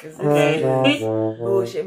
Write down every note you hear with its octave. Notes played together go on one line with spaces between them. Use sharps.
D3
C3
A2
A#2